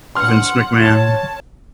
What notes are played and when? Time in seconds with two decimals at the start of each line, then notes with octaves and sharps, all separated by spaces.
0.15 F#5 C6 F6
0.83 C#5 A5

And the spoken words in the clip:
Vince McMahon.